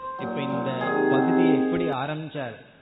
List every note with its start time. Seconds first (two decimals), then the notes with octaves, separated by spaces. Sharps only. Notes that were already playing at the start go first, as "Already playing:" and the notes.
Already playing: C5
0.19 A#2 F#3
0.50 A#2 F#3
0.81 C3 D#3 F#3 G#4
1.11 C3 D#3 F#3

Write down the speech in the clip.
இப்ப இந்த பகுதியை எப்படி ஆரம்பிச்சார்?